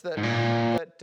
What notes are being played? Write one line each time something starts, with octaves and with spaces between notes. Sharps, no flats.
G#2
A#2